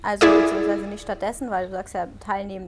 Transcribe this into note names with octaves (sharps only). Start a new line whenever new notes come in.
E4 G#4 D5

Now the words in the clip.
Also beziehungsweise nicht stattdessen, weil du sagst ja, teilnehmen,